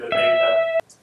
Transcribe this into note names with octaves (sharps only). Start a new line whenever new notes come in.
E5